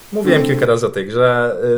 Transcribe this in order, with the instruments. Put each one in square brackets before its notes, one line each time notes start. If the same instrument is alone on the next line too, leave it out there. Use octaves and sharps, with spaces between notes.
[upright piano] D3 A3 C4